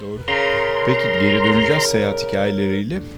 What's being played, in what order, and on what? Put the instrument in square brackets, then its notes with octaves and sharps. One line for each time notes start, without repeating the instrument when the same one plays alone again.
[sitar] C#3 [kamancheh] A#4 [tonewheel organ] A#5 C6